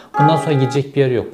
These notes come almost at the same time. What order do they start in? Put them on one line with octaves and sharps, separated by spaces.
G#4 C#4 G4